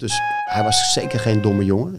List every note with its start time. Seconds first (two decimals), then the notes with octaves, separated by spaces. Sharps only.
0.11 G#5
0.48 F#5
1.01 C5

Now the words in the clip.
Dus hij was zeker geen domme jongen.